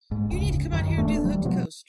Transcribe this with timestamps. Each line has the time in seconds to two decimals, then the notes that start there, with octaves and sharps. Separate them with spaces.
0.11 G#2
0.31 F1 D2 C#3
0.73 F#2 D#3
0.97 D#1 A3 C#4 D4
1.24 F3 G3
1.45 B2 F3 F#3 B3